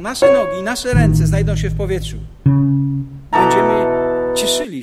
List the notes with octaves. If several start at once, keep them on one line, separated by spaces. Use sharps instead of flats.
C#5
A1 D#3
C#3
B2 E3 A4 A#5